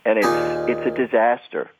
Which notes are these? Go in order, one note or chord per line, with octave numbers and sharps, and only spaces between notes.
D#2 A#2 D#4 G#4 D5 G#5